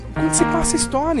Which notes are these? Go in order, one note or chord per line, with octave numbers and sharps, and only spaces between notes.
D#3
A#3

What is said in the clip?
quando se passa a história,